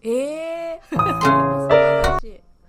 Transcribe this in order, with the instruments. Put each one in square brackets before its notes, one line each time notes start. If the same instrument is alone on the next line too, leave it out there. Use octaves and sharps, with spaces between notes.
[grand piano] A1 D#6
[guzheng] C#3 G#4 C6
[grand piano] A#4 D5 E5
[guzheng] F#4